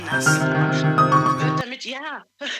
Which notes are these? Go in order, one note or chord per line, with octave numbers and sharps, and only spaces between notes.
C3 G6
D#3 F6
C3
D#3
C3
D#3
C3 D#6
D#3 C#6
C3 C#6
D#3